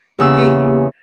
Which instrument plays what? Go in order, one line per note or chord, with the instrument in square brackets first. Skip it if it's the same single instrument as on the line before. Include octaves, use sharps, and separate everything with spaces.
[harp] E2 C#3 E6 [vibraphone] A#3 G4